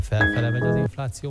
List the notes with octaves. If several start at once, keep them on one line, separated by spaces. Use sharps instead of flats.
G#2 G#6
E3 G#3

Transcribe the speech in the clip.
felfele megy az infláció